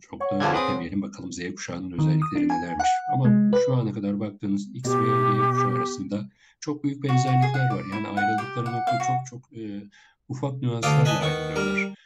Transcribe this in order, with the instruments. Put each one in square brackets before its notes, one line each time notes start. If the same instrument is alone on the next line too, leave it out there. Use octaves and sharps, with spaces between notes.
[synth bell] C#5 F#5 C#6
[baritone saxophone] E2 [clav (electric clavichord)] D3 F3 [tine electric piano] E4 G5 G#6
[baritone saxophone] C4 [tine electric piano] G#4 D#6 [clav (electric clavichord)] B4
[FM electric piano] D#3
D#6
D4
G#5
F#5
G#3
B4
[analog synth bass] B2 [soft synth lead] B3 [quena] G4
[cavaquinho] F#4
F#4
G#4
F#5
D5
E4
F#5
G4
F#5
F5
F#4
[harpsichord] D2 A4 F5 G5 D6 D#6
B4 D#5 G#5 A5
D#3 B3 C#6
G3 A#4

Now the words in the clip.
Çok da beklemeyelim. Bakalım Z kuşağının özellikleri nelermiş. Ama şu ana kadar baktığınız X ve Y kuşağı arasında çok büyük benzerlikler var. Yani ayrıldıkları nokta çok çok e, ufak nüanslarla ayrılıyorlar.